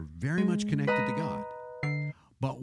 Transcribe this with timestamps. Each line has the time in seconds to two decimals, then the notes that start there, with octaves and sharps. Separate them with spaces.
0.38 G#3
0.87 B4 D#5 A#5
1.83 D3 C7